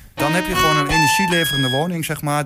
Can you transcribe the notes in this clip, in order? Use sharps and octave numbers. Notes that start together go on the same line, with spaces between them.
D#4
F#4
A5
G#6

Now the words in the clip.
Dan heb je gewoon een energieleverende woning, zeg maar.